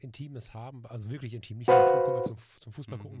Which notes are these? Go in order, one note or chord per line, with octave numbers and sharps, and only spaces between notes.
F#4 B4 C5 F5 F#5